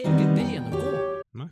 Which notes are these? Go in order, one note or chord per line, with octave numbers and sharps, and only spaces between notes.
D#3 G3 B3 C4 D#4
G5
G4 C#5